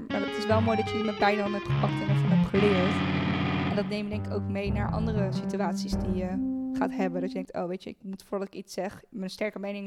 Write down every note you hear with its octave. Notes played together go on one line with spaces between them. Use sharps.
C#4
G#4
G2
G5
G#4
A4
G4
F4
C#2
D#4
C#3
F3
F#2 D3
G2
C#2 A2
E1 E3
C3 F#3
G3
D#1 G#1 G#2 G3
C4